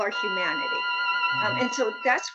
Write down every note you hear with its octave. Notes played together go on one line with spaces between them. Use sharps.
B5 F6